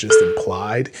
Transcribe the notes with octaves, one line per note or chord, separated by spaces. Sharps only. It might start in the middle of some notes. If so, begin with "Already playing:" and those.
A4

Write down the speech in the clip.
just implied,